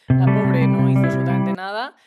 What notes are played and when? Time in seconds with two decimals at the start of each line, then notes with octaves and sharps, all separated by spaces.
0.10 C3
0.27 G3 A3
0.44 C3
0.62 G3
0.79 C3
0.96 G3
1.04 E4
1.13 C3
1.30 G3